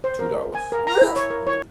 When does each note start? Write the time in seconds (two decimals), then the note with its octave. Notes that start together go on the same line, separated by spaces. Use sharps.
0.04 C5
0.19 A#4
0.55 G#5
0.72 A#4
0.87 A#5
1.02 E4
1.16 C#5
1.30 A#4
1.47 C#5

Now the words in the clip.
two dollars.